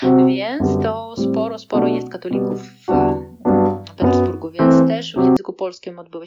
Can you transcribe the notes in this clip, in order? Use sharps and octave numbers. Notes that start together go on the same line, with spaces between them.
C3 F#3 C4 F#4
F#2 D3 G3 B3
A2 G3 C4
B2 F#3 A3 D4 F#4
B2 G3 B3
E2 D3 G3 D4 F#4
G2 F#3 B3 D4
F#2 F#3 B3
E3 A3 C4
C3 F#3 C4 G4